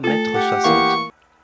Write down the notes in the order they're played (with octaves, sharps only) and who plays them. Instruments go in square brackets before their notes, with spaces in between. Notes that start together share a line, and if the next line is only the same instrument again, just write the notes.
[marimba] A3 F4 [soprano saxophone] A4
[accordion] G4 F#5
[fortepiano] E3 A#3 F5 [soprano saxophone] C#6